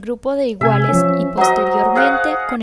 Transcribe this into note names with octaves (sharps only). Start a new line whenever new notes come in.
C3 E5 G#5 G#6
F3 C#4
F#3 C5 D#5
G#4 F5 F#5